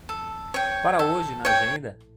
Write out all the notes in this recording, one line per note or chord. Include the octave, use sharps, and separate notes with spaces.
A4
C#5 G5
A4
C#5 G5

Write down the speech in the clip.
Para hoje, na agenda,